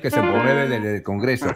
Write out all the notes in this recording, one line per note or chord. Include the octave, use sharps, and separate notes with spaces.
D4
F4
A#3